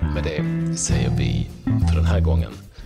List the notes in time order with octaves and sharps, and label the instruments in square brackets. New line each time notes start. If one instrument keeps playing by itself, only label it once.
[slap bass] D2
E3
D#1 F3
A2 C4
E2